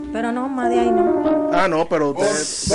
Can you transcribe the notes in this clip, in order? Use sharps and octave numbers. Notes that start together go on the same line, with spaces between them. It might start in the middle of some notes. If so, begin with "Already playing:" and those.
Already playing: D4
F4
F#4
F4
F4
D#4
D4
D#4